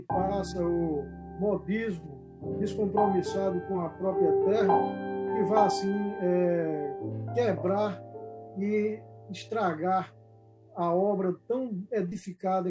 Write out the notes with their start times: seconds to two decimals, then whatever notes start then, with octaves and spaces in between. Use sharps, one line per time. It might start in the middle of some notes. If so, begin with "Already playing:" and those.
0.10 D2 C3 F3 G5
2.40 F2 D3 G3 C4
2.97 G5
3.26 A4
4.12 G4
4.26 G4
4.42 A4
4.55 G4
4.69 G2 G3 C4 G5
5.28 A5
5.56 G5
7.00 A2 A3 C4
7.28 F5
7.57 D5
8.14 A4